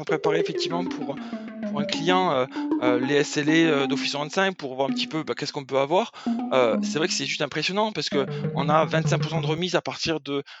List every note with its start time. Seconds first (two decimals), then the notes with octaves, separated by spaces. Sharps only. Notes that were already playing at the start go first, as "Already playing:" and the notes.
0.09 G4
0.25 G#4
0.40 G4
0.55 F4
0.70 C4
0.86 D4
1.01 B3
1.17 A#3
1.33 A3
1.48 A3
1.63 G#3
1.79 G3
1.94 C#4
2.09 C#4
2.56 D4
2.71 D#4
2.87 D4
3.03 C#4
3.48 C#4
3.64 C4
3.80 C4
4.89 B3
6.26 A#3
6.39 B3
6.62 C#4
6.73 G#3
8.12 G3
8.27 D3
8.44 D#3
8.59 E3
8.70 E3
8.83 E3
8.94 D#3
9.05 D3
9.20 D#3
9.31 D#3
9.36 D3